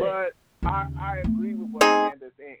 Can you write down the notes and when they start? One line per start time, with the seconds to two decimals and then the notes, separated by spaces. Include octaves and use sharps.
0.63 D#2 C#3
1.24 A3 B3
1.81 C4 D#4 G#4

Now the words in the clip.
But I I agree with what Amanda's saying.